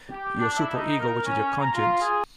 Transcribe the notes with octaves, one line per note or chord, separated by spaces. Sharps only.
G4
D4
E4
D#4
A#4
C#4
A#5
F4
G#4